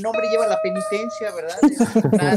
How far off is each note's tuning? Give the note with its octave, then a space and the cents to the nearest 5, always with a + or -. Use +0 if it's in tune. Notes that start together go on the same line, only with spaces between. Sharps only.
D#5 +35
D#5 -30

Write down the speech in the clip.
nombre lleva la penitencia, ¿verdad?